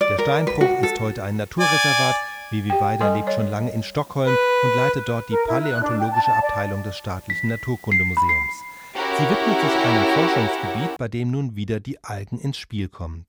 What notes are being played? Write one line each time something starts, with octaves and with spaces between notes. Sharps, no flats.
D5
A#4
B4
F#4
A4
D5 G#5
G4 G5
G3 A4 D#5 G#5 C6
C#5 D#5
B4
A#4
E4
F#6
D4
G5
A5
A5
D5
B6
C7
B5
C7
C#4 E4 F#4 G4 A#4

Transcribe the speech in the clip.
Der Steinbruch ist heute ein Naturreservat. Vivi Weider lebt schon lange in Stockholm und leitet dort die paläontologische Abteilung des staatlichen Naturkundemuseums. Sie widmet sich einem Forschungsgebiet, bei dem nun wieder die Algen ins Spiel kommen.